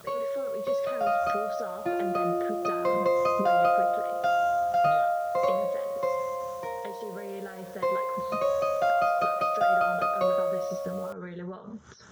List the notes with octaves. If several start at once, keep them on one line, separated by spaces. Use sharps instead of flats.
C#5
C#5
D#5
F5
D#5
D#5
F4
D#5
D#5
C5
C5
D#5
F5
D#5
F5
F5
D#5
C5
C#5
C5
A#4
C5
D#5
C#5
D#5
F5
D#5
D#5
D#5
F5
D#5
D#5
C#5